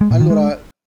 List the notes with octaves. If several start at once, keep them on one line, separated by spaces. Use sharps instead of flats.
G#3
A#2
D#3
G#3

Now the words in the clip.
Allora,